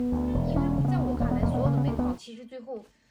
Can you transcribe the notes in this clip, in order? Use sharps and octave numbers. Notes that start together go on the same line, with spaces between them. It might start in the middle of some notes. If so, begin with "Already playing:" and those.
Already playing: B3
D2
E1
E1 C#4
C#3
A#3
B3
D2
E1 A#3
B3
E1 A#3
B3
C#3 A#3
B3
D2 A#3
B3